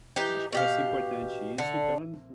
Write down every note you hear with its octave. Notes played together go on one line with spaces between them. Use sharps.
E3 D#4 G4
B2 G4 F5
D3